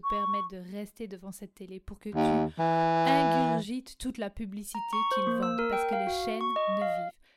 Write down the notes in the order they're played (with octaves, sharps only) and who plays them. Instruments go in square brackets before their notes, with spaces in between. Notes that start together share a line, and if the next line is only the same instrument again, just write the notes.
[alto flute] C#6
[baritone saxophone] D#2
E3
[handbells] A#5
C#6
C5
A#3
E6
A#4
G5
F5
F#4
C#6
D#5
F5